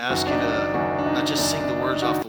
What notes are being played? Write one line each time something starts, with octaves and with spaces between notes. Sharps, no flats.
F#1 F#2 D#3 F#4
D4
D#4
D4
F#1 F#2 D#3 F#4
D4
D#4
F#1 F#2 D#3 D4
D4
D#4
D#3 F#4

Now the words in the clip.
to ask you to not just sing the words off the